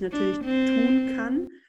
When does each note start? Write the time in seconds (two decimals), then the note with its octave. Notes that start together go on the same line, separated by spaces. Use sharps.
0.12 D4
0.44 C4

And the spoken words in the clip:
natürlich tun kann.